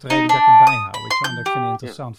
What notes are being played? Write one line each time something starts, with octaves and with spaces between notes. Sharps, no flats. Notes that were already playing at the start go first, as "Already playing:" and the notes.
D#4
D4
D#6
B5
C6
G6
G4